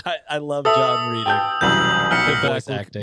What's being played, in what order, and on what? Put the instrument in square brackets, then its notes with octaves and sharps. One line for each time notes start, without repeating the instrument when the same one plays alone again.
[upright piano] A4 E5 [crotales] D#6 E6
[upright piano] G5 A5 G6
[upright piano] E1 C2 F#2 [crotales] G6 F#7
[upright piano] B1 [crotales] F6 B6 C#7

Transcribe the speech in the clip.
I, I love John reading or Sit back, voice Wik- acting.